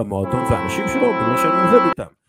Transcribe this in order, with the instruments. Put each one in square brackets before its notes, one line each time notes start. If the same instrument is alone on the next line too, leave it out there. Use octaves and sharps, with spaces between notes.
[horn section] F#3 A3 C4 E4